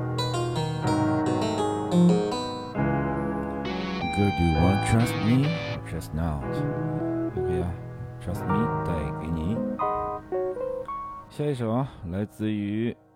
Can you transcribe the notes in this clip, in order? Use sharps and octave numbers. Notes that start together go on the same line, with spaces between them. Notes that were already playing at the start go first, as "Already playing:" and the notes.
B4
F4
D#3
A#4
B2
A3
G#4
F3
G#2
B3
F#3 F#4
G5
D#3 D#4
D#2 D5
D3
D#3
E4
F#4
D2 D#3 A#4 A#5 D6 F6
G#3 B3 C5
G#4 D#5 F#5 B5 C6 D#6
F#4 C#5
B4 C5
C#6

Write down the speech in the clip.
Girl, do you want to trust me or trust not? OK 啊，Trust me 带给你。下一首啊，来自于